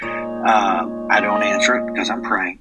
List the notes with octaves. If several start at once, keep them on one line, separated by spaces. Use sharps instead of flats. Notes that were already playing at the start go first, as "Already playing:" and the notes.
A#2 G#3 D#4 C#5
A#2 G#3 C#4 D#5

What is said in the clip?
Um, I don't answer it because I'm praying.